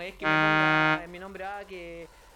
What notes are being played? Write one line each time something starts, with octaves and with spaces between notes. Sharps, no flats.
D#3